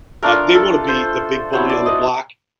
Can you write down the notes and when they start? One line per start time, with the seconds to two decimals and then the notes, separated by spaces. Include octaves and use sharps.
0.23 A3 D4 F4 A#4
0.55 A4
0.88 C5
1.53 F#3 B3 E4 C5
1.69 D5
1.86 D#5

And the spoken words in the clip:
Uh, they want to be the big bully on the block.